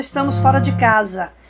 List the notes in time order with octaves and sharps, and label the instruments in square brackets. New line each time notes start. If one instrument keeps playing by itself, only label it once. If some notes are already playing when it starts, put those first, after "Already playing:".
[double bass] G#2 F3